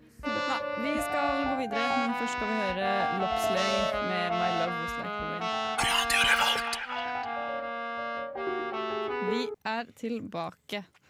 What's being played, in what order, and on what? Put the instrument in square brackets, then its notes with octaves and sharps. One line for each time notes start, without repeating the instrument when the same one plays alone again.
[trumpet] D4 [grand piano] C#5
[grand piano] C5
D5
[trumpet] D4 [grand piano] C#5
[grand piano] D5
D#5
F5
F#5
F5
G5
G5
[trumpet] C#4 [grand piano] F5
[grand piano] G5
[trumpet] B3
[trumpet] A#3 [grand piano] F#5
[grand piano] G5
[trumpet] A3 [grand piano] F#5
[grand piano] F5
E5
[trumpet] A3 [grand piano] D5
[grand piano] C#5
D#5
[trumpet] G#3
[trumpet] A3 [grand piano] F5
[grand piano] F#5
F5
[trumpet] A#3
G#3
[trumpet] A3 [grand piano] F#5
[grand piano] G5
F#5
[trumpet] A#3 [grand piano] G5
[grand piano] G5
[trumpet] B3
[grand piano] F5
F#5
G5
[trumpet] A#3 [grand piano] G#5
[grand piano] D5
C#5
[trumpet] A#3
[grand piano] D5
C#5
[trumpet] A#3 [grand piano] G4
[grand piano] F#4
F#4
[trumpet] A3 [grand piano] G4
[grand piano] G#4
[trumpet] B3 [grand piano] G#4
[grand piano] A4